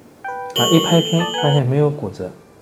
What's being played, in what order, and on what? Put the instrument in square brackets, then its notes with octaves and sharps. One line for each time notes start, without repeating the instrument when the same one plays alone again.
[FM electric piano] B4 G5
[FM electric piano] F#3 G#3 [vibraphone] A#4 C#6 [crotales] F#7 G7
[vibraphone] A4
[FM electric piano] D5 A5 D#6
[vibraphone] B4 A#5 [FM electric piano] F#5 G#5